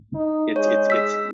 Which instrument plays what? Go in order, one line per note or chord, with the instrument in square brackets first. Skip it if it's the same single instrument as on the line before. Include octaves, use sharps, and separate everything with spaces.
[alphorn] D#4
[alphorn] G#3 [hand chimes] C#5
[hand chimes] E6 B6